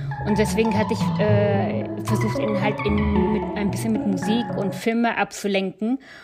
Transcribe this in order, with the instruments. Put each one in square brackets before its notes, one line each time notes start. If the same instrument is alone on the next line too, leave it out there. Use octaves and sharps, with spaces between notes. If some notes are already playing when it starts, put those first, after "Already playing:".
Already playing: [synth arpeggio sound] C#3
G#5
D#2
A5
F#3
A5
G#2
B5
E3 B5
A5
B5
A2
G#3
E4
B2 B5
B5
C#4
C#6
C#3 A5
C#6
D#2
B5
F#3 A5
E4
B2
C#4
F#3 G#5
C#3